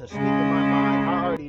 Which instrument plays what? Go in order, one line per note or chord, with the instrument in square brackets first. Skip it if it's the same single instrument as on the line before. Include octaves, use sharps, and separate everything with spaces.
[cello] C#3 G#3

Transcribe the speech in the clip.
and speaking my mind, I already